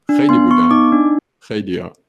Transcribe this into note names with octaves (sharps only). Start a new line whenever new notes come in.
D4
B3 C6
B3 C#6
D#4 D6
D4